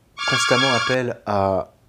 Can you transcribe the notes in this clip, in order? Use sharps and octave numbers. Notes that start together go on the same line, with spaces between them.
C#6 D6 F6 G#6